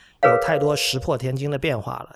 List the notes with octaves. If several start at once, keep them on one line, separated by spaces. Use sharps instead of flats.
G#4 A#4 B4 C#5 F5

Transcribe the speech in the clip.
有太多石破天惊的变化了。